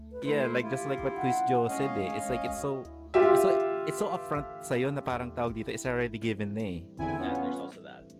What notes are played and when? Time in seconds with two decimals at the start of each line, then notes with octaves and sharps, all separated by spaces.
0.12 B4
0.26 A3 E4 C5
0.63 E4 F4 G4
1.15 F#5
1.68 G#3 C#4 D#5 F5
3.14 F4 G4 E5
6.98 E2 D3 C4 E4 G#5
7.17 B3 C#4 F4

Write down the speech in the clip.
yeah, like just like what Quiz Joe said eh. It's like it's so it's so it's so upfront sa'yo na parang tawag dito it's already given na eh. Nah, there's also that.